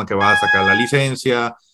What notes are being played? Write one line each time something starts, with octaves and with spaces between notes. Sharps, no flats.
G#5